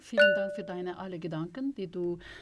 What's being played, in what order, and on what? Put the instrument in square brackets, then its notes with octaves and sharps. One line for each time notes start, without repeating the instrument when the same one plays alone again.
[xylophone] D5 F#6 F7